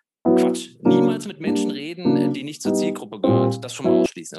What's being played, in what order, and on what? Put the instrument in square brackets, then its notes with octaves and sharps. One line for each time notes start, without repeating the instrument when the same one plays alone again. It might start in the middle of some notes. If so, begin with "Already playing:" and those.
[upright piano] F#3 B3 E4
C#3 F#3 A#3 D4
G3 A#3 D4
C#3 F#3 A#3 D4
G3 B3 D#4
A#2 G3 C4
F#3 B3 E4